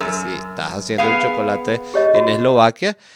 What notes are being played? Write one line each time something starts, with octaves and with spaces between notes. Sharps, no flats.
F#2 A#4
B3 G#4 F5
G4 C#5 D#5
F#4 B5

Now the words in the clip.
Que si estás haciendo el chocolate en Eslovaquia,